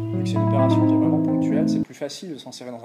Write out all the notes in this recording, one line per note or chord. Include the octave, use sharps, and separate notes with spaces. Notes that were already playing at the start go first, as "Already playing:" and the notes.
Already playing: A2 E4
F#3
A2 E4
E4
C4 E4
D#4
C4
E3
C4
A3